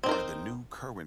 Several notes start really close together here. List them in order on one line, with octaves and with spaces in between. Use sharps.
C4 D#4 A#4 C5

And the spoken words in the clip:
part of the new Kerwin